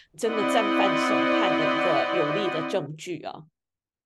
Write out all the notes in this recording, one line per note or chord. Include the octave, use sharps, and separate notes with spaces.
C4 E4 C5 D5 D#5 F#5